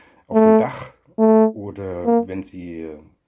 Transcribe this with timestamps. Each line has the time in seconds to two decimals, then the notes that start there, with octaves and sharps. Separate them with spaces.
0.33 A3
1.19 A3
2.06 A#3